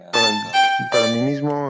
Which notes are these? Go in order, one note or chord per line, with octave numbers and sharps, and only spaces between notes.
A5
G5
D5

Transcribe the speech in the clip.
para, para mí mismo